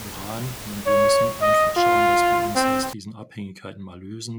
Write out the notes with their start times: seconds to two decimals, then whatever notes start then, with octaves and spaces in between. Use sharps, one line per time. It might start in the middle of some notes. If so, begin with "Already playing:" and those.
0.86 C#5
1.42 D#5
1.77 F4
2.55 C4